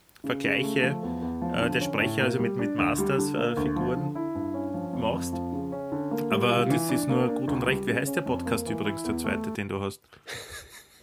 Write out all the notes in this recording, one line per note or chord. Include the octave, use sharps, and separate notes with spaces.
C#3
C#3
A3
F3
E2
E2
F3
D3
C#4
A2
A#3
G3
D4
D2
G3
D3
A#3
D2
F3
D3
E4
G2
C#4
F3
F2
F2
F3
C#3
C#4
D3
A#3
G3
F4
E3
D4
A#3
D4
C#2
G3
C#3
C#4
F2
A#3
E3
E4
E2
A3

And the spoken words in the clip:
Vergleiche äh, der Sprecher, also mit, mit Masters-Figuren machst Aber mhm. das ist nur gut und recht. Wie heißt der Podcast übrigens, der zweite, den du hast?